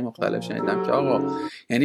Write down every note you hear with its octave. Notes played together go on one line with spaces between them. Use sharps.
A#2 F3
F#3 G3 D#4 G4 A4
F#2 C#3 F#4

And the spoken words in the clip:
مختلف شنیدم که آقا یعنی